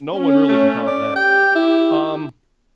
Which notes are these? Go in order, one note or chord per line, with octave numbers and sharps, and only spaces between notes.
C#4
A3
D5
G4 G5
E4